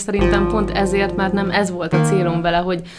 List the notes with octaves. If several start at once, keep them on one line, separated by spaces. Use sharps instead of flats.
G#1 F3
D#3 A#3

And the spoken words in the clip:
szerintem pont ezért, mert nem ez volt a célom vele, hogy